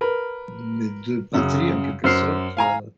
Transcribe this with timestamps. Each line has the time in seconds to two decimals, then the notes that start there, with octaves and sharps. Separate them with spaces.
0.01 A#4 B4
1.34 F#2 C#3
2.04 F#2 C5 F6 C7
2.57 F5 G#5 A#5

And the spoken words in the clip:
mes deux patries en quelque sorte,